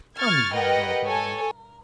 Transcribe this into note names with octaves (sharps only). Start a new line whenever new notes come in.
C#6 F6 G#6 A6
G4 A#4 B4 D#5 F#5 G5
A4 C#5 G#5